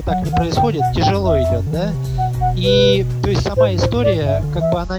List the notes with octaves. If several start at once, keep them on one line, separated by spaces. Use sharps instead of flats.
F#3 F#5
D3
E3 F#5
D3 G5
B2 F#5
A2 G5
F#2
E5
E2
F#2
D3
E3
C3
B2 F#5
F#5
B4
A2 C5
G2
C5
A2
D5
A2
G2 E5
D3
E3 E5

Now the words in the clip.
так не происходит, тяжело идет, да? И, то есть, сама история, как бы, она